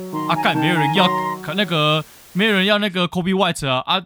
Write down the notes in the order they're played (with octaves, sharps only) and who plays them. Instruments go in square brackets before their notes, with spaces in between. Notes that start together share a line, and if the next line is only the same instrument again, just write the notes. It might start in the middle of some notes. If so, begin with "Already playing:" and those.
Already playing: [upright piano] F#3
[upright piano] D#3 [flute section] A#5 C6
[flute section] A5
G#5 A#5
G#5
[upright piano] D#3 [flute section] G5 A5
[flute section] G#5 A#5
[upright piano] F#3 [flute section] A#5 C6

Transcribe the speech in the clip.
啊，干没有人要可那个。没有人要那个 Coby White 啊啊！